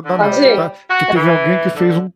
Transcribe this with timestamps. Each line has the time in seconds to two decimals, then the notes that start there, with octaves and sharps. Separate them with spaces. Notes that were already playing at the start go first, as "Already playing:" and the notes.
0.05 D3
0.22 G3
0.90 F#4
1.15 E3
1.75 D3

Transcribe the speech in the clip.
da Nath, tá? Porque teve alguém que fez um